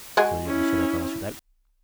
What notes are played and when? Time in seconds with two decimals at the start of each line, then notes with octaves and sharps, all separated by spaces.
0.17 G#3 F#4 G#4
0.46 C#4 E4